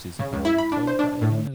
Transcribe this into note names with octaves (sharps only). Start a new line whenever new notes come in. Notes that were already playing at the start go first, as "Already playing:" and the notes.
C#3
C#2
E4
B5
D4
C5
D4
A2